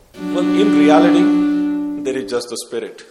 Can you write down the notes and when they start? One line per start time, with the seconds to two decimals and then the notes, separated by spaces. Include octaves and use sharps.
0.19 F#3 D4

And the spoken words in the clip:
Well, in reality, there is just the spirit.